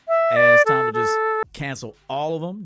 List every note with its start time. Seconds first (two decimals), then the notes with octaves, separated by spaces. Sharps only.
0.08 E5
0.36 D5
0.66 A4
0.94 A4